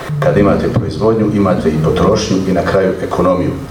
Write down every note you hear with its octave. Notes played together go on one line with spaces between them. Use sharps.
D3
D2 A#3
C3
C3
C3
D2 A#3
D#3
D2 F3
G3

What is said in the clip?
Kad imate proizvodnju, imate i potrošnju i na kraju ekonomiju.